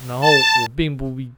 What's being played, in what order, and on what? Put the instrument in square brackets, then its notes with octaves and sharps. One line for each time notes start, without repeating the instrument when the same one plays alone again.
[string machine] A5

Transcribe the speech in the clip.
然后我并不